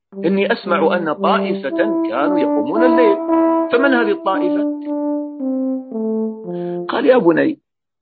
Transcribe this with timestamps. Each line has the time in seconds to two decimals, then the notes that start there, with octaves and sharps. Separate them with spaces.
0.14 G3
0.65 G3
1.19 G3
1.71 E4
2.23 D4
2.76 E4
3.29 E4
3.81 E4
4.34 D4
4.87 D4
5.40 C4
5.92 A3
6.45 F3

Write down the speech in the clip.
إني أسمع أن طائفة كانوا يقومون الليل. فمن هذه الطائفة؟ قال يا بني